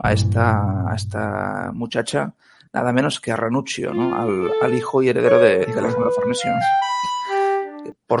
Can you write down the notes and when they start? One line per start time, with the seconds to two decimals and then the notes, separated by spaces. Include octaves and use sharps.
0.04 B1 G2 A#2 E3
3.86 F4
4.42 A4
5.25 C#5
5.59 A4
5.83 B4
6.40 F5
6.61 G5
6.82 B5
7.29 G4
7.64 D4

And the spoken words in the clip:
a esta, a esta muchacha nada menos que a Ranuccio, ¿no? al, al hijo y heredero de, de Alejandro Farnesio. Por